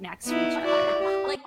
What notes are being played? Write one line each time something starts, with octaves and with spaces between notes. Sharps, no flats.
B3 D#4 E4
E4 F#4 D5
G4